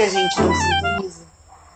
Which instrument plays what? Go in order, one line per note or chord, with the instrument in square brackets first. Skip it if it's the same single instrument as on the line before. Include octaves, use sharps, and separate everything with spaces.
[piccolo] G5
[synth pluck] F2 D3 A3 E4 G4
[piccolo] B5
A5
G5
F5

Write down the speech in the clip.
a gente não sintoniza.